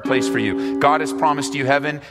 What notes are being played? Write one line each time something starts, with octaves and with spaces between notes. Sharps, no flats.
C#4 G4 B4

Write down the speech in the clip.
place for you. God has promised you heaven.